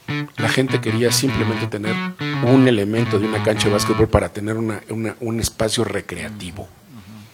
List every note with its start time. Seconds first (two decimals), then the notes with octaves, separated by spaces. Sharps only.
0.10 D3
0.39 D3
0.69 B2
0.89 A2
1.08 B2
1.28 A2
1.40 G#2
1.52 A2
1.87 F#3
2.21 D3
2.34 C#3
2.46 B2
2.98 B2
3.06 A2
3.23 A2
3.34 G#2
3.56 G#2
3.64 A2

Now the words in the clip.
La gente quería simplemente tener un elemento de una cancha de básquetbol para tener un espacio recreativo.